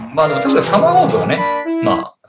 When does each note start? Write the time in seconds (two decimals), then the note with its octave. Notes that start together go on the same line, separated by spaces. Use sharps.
0.21 E4 A#4 B4 D5 F5
0.45 D4 E4 F4 G#4
0.63 F2 A2 C3 E3
1.37 A#3 D4 D5 B5
1.66 E4